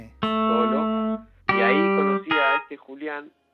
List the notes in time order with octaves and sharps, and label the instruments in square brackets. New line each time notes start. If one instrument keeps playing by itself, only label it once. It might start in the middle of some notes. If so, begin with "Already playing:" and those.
[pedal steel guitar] A3
G3 G4
G#4 A#4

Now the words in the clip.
solo. Y ahí conocí a este Julián,